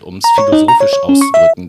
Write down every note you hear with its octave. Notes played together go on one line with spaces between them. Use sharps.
A#5
C#5
D#4
A#5
C#5
C#5
C#4
C#6
E5